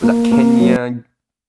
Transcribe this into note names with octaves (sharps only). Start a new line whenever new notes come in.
A#3
A#3
F#3